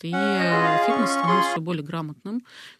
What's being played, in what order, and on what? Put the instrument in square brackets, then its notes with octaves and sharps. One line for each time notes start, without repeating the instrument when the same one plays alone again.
[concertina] C#4 F#5
D#5
F4 G#4
F5
C#4 C#6
C#6
F4 G#4 C6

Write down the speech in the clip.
И э, фитнес становится все более грамотным.